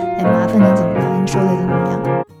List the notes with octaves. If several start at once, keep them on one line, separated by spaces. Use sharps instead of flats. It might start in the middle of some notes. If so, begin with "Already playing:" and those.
Already playing: F#3 F4
A2 A3 C4 D#4
A2 A3 C4 D#4
C#3 F#3 A#3
C#3 F#3 A#3
C#3 F3 A#3
C#3 F3 A#3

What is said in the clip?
哎，麻烦您怎么样？您受累怎么怎么样？